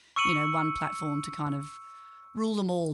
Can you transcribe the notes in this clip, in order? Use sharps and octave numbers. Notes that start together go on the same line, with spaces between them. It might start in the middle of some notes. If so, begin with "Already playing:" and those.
C#6 E6 C#7 D#7 F#7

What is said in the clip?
you know, one platform to kind of rule them all.